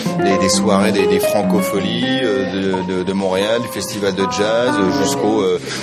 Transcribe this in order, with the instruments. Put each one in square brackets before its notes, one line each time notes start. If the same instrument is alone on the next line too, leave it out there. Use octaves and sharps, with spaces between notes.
[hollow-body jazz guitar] F3
F4
C5
G2
G2
G#4
D#5
F#2
C#5
F2
C4
[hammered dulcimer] A#5
C5
B3
D4
C#3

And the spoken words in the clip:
des, des soirées, des, des francopholies de, de, Montréal, du festival de jazz jusqu'au euh,